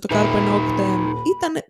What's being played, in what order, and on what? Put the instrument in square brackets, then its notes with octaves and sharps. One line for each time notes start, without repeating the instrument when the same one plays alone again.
[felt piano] D#1 [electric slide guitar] D#4 A4 E5 [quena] B5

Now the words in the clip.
το Carpe Noctem ήταν